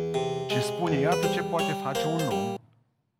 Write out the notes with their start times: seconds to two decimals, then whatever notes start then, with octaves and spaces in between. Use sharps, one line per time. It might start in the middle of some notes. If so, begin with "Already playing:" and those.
Already playing: E2
0.14 C3
0.50 G#3
0.87 E2
1.12 B4
1.23 G3 C5
1.59 G3 C#5
1.95 A#3 C5
2.19 C5
2.31 G3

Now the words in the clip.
Ci spune, iată ce poate face un om